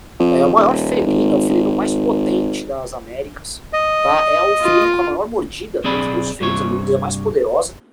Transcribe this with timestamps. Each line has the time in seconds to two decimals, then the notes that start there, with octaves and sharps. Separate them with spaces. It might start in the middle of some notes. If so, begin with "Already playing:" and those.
0.19 F2
0.57 D#1
1.06 G#1
1.49 G#1
3.73 D#5
4.61 F4
5.84 B1 C4 G#4 D5 B5
6.41 G2 C3 C#5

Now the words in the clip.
É o maior felino, é o felino mais potente das Américas. Tá? É o felino com a maior mordida dentre todos os felinos, a mordida mais poderosa.